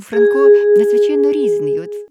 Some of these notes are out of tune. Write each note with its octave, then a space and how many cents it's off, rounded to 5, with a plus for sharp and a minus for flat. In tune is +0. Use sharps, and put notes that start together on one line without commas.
G#4 -10